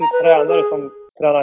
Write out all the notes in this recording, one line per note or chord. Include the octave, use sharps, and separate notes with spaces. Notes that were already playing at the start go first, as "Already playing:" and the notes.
A#5
B4
B4
A4
G#4